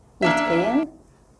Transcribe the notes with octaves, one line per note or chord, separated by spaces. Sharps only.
A#3 D4 E5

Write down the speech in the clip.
להתקיים?